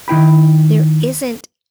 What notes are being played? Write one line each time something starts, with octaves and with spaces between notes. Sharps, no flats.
D#3 E4 G5 B5